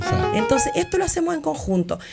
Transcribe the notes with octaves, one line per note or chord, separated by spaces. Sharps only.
F4
F#4
F#4
G#4
A#4
G#5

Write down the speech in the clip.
entonces, esto lo hacemos en conjunto.